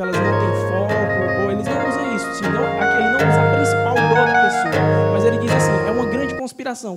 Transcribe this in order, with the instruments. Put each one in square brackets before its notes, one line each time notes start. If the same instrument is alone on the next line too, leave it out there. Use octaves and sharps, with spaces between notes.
[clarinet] A#4
[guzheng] G#2 F3 A#3 F4 [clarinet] C5
[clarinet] D#5
C#5
[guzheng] F2 C3 F3 G#3 [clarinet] D#5
[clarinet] D#5
C#5
D#5
[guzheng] F3 A#3 C#4 F#4 [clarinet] C#5
[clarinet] F5
D#5
F5
D#5
[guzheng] F#2 D#3 G#3 C#4 [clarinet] D#5
[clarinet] F5
F#5
F#5
[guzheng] G#2 D#3 F#3 [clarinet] F5
[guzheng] D#3 A#3 D#4 [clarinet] G#5
[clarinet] F#5
G#5
F#5
F5
D#5
[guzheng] G#2 D#3 F#3 [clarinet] C#5
[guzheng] F2 D#3 F#3 C4 F4 [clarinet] D#5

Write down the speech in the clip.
elas não têm foco, ou eles não usam isso. Assim, não, ele não usa a principal dor da pessoa, mas ele diz assim, é uma grande conspiração.